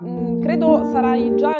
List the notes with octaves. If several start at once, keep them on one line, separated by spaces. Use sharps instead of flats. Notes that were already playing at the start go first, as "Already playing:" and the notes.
Already playing: F3
A#3
A#3
D4
A#3
G4